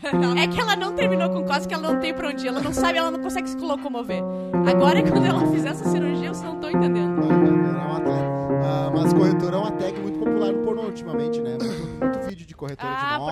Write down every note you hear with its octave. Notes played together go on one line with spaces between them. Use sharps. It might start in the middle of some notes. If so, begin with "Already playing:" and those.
F3
F#3
C4
C4
F#3
F3
F#3
F3
D#3
C3
D#3
F3
F3
D#3
F3
D#3
C#3
C#3
D#3
F3
D#3
A#3
A#3
C4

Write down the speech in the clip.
É que ela não terminou com que ela não tem pra onde ir. Ela não sabe, ela não consegue se locomover. Agora é quando ela fizer essa cirurgia, vocês não estão entendendo. Vai, vai, vai virar um atleta. Ah, mas corretor é uma tag muito popular no pornô ultimamente, né? Muito, muito vídeo de corretora de Ah, imóveis.